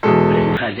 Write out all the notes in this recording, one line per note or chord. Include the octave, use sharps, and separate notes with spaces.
E2 B2 G#3 A4